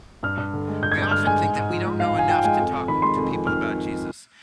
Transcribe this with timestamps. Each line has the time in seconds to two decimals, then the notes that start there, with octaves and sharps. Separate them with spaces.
0.23 G2 F6
0.37 G2
0.53 D3
0.68 G#3
0.82 G2 G6
0.92 G#6
0.97 G2
1.02 G6
1.11 D3 F6
1.26 G#3 G#5
1.41 G#2
1.56 G#2
1.70 F3
1.86 G#3
1.99 G#2 F5
2.15 G#2 G#5
2.29 F3 G5
2.44 G#3 G#5
2.59 F2
2.73 F2
2.88 D#3 B5
3.02 G#3 C6
3.17 F2
3.32 F2
3.47 D#3 F6